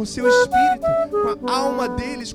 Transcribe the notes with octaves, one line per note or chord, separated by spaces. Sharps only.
B4
F#5
E5
G#4
B3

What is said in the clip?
o seu espírito, com a alma deles,